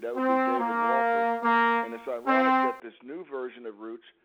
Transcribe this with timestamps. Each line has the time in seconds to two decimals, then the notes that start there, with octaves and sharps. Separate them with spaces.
0.17 C4
0.59 A#3
1.43 A#3
2.27 C4